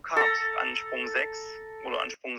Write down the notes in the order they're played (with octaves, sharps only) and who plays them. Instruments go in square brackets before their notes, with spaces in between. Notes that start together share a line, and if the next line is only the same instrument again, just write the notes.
[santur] A4 A#5